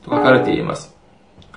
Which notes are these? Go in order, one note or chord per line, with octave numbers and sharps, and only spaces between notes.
D4 G#4 F#5